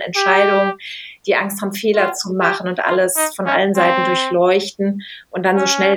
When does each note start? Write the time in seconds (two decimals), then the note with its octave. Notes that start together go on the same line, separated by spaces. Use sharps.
0.16 G4
1.96 F4
2.41 G4
2.85 F4
3.17 D#4
3.46 C#4
3.76 C4
5.56 C#4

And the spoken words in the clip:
Entscheidungen, die Angst haben, Fehler zu machen und alles von allen Seiten durchleuchten und dann so schnell